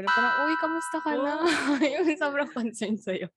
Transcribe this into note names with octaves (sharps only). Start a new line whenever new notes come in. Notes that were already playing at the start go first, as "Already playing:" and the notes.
B5 E6 F#6 G6